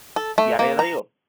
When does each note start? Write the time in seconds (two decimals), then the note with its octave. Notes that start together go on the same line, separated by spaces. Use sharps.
0.16 A4
0.38 A3
0.59 A#3
0.79 A#5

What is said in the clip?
Y ahora yo te digo,